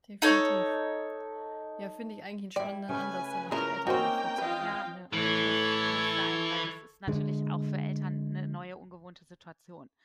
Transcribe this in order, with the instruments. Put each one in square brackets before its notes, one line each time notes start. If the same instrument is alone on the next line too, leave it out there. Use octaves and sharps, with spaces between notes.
[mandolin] D#4 A4 C#5
[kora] G3 E4 [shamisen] D5
[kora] C#3 A3 [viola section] B4 [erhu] G#5
[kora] C#3 [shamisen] F3 E4 G#4 [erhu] A#4
[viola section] A#3 A#5 [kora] C4 C#4 D#4 [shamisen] F#4 C5 [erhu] G5
[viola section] F4 D#5 F5 [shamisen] B4
[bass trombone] A2 [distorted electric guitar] E3 [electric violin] A4 C#5
[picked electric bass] D3 G#3